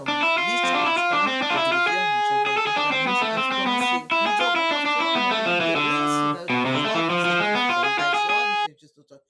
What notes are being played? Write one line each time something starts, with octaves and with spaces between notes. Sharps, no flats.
D4
E4
F4
C4
D4
E4
F4
D4
C4
D4
F4
E4
F4
G#4
G#4
A4
G#4
D4
C4
B3
A3
C4
C4
B3
B3
E4
G#4
F4
E4
D4
D4
E4
B3
A3
F3
E3
D3
B2
C3
D3
A3
E3
F3
F3
G#3
B3
F4
G#4
F4
G#4
G#4